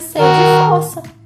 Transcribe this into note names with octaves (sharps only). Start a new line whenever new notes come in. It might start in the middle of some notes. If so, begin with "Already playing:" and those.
D#3 F#4 A#4